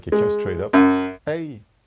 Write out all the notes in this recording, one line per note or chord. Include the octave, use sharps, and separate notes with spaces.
G#3
F#2